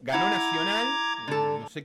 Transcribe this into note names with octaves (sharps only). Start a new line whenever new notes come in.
E4 F#5 A#5 D6 G#6
D3 A4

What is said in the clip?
ganó Nacional, eh, no sé